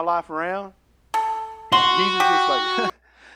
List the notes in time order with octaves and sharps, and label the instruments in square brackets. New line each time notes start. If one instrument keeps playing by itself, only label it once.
[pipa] A4
[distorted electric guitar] F#4 [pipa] C6
[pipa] G4